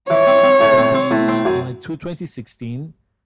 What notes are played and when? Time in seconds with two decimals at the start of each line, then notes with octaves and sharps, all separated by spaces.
0.10 E3 C#5
0.27 C4
0.43 C4
0.61 A2
0.77 C4
0.94 C4
1.11 A2
1.28 C4
1.45 F#2